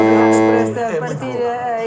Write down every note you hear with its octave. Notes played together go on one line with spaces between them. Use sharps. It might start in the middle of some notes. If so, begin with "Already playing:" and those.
Already playing: A2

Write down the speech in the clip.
Obrigada por esta É partilha.